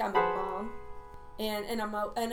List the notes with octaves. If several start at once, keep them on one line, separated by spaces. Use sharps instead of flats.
G#4 B4 C5 F#5 A5 B5